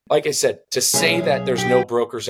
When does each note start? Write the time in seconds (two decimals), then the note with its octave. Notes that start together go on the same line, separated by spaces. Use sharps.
0.94 B1 G#4 E5 F5
1.58 G4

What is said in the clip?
like I said, to say that there's no brokers